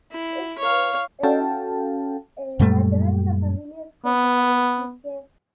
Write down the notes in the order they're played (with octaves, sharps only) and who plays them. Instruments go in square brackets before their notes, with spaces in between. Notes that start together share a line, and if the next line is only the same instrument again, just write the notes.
[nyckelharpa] E4
C#5 F5
[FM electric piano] C#4 F#4 A4 F5 G5 A5
[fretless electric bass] F#2 A#2 G3 A3
[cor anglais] B3